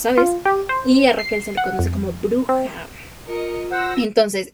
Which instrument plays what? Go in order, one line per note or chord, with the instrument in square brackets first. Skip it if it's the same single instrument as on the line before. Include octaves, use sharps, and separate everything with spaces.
[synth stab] F4
G4
C5
C7
F#5
F2
C4
[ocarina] F4 [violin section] A#4 D#5 C#7
[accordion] C5 F#5 [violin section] E6 A#6